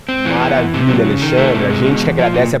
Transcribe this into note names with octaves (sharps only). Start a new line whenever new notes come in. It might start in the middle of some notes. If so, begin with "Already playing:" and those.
C4
E3
B3
E3
C3
F#3
C#3
D#3
A3
C3
G#3
B2
E2
F3
A#2